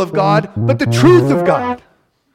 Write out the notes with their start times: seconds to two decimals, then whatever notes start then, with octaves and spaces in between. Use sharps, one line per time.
0.13 D#3
0.56 G#2
0.62 A#2
0.86 A#2
0.98 B2
1.05 C#3
1.10 B2
1.23 C#3
1.34 F3
1.47 C#4
1.59 B3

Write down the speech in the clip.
of God, but the truth of God.